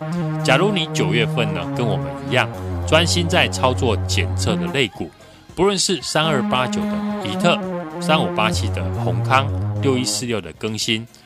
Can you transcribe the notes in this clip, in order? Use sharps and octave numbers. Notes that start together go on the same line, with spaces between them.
D#3
F3
D#3
C#3
A#2
F#2
F2
F#2
F#2
F#2
F#2
F3
G#3
G#3
F#3
G#3
F#3
F3
D#3
F3
F2
F#2
A#2
G#2
F#2
G#2
G#2